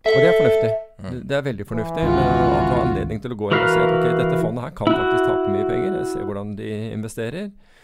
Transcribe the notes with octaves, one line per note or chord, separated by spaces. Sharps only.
A4 E5
E3
G#1 C#2 F4 F#4
E3 F#4 A#4 B4 F5
E4 F#4